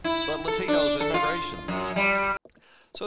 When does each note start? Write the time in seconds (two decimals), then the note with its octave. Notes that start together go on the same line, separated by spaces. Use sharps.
0.04 E4
0.48 A4
0.68 D4
1.00 A4
1.14 F4
1.68 F#2
1.96 G3